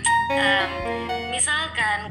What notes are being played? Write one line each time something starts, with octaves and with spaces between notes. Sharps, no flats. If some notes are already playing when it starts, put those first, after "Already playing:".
A#5
C#4
F4
A#3
F#5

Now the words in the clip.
em, misalkan